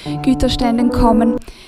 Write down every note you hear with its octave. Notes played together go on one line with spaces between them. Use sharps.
D3
C#4
D4
B3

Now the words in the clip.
Güterständen kommen.